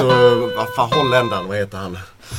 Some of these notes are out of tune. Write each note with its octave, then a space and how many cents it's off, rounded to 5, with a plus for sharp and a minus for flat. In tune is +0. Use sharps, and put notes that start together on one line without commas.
B4 +15
C5 -10